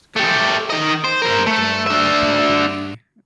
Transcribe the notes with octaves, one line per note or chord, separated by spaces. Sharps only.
A3 G4
D#3 D#5
C5
A#4 C5
A3
D4 E5